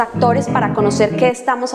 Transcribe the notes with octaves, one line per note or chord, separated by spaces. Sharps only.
G#2 E3 G#3
E2 C3 D#3 G#3 B3
F2 C3 F3 A3 C#4
E3 G3 B3 D#4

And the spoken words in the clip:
actores para conocer qué estamos